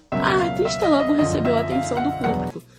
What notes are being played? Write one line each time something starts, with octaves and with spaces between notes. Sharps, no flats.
C#2 B2 F#3 A#3 C#4 E5
F5
E5
D#5
D#5
F#2 D3 F3 D#5
E5
F5
F#5
E2 B2 F#3 B3 D4 F#5